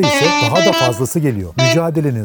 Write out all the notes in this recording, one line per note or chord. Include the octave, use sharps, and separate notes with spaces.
D4
C#4
D4
E4
E4
E4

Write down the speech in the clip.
ise daha da fazlası geliyor. Mücadelenin